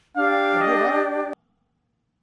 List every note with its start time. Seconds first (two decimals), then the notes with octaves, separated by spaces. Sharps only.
0.17 D4 G4 D5 F5 G5
0.61 D#5